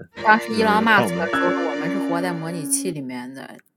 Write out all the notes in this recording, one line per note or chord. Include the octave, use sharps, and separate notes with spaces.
F4 A#4 D5
C#4 E6 F#6 G#6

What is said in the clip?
当时伊朗马斯克说我们是活在模拟器里面的，